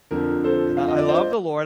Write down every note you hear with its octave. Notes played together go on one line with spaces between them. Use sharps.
F2 D3 F3 A#4
A4 C5
F5
D#5
D5
C5 D#5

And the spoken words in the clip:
And I, I love the Lord.